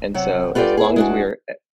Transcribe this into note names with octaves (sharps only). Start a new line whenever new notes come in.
C3 F#3 F#5
B3 F4 G4 A4 D5
E4 G#4
G#3 D4 F#4